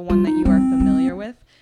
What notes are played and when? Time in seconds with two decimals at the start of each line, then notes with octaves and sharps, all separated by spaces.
0.10 G3 F4
0.27 D#4
0.45 G3 C4
0.80 G3